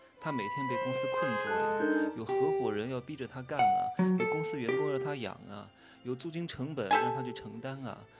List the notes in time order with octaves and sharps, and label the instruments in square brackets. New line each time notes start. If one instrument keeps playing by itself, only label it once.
[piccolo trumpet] B5
[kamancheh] C5
[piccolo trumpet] G#4 [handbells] G6
[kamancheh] G#3 A4 [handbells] A5 F#6
[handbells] D4 D#4 A#4 [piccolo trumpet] G6
[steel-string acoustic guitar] G4
[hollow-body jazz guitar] F#5
F#3
A4
G4
[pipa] G4 A4 G#5